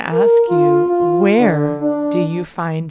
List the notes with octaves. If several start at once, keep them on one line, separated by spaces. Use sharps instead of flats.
A#4
F4
F4
D3
D4